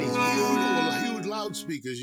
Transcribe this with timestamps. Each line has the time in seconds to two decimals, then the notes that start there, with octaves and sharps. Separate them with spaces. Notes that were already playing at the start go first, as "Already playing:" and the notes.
Already playing: B2 G#3 C#4
0.15 B3
0.35 G#3 B3 C#4
0.56 F#4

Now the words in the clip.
these huge, over huge loudspeakers,